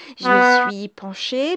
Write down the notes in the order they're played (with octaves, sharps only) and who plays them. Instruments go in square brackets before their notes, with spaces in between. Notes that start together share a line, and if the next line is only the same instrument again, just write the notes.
[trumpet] B3